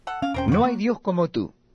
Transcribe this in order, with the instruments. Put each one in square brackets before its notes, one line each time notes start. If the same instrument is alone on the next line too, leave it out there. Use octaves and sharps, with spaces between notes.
[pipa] A4 F#5
[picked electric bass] C#4 [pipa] F5
[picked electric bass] E1 C#4 [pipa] A#4 C5 G5
[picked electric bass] F2 D3 D#3 [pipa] F3 F#4
[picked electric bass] A#3